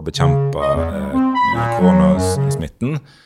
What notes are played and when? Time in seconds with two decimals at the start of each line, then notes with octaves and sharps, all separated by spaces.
0.16 C#3
0.60 D#5
0.74 E2
0.91 G3
1.13 C4
1.35 B5
1.54 A#2
1.80 F#3
2.15 F#2
2.35 C#3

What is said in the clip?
å bekjempe eh, koronasmitten.